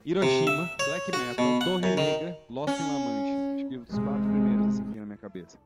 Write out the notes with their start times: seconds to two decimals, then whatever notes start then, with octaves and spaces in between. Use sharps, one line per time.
0.22 C3
0.47 E5
0.79 C#5
1.13 F#4
1.38 B2
1.61 F#5
1.83 F#2
1.97 D#3
2.67 C#4
3.88 A1 C3 G#3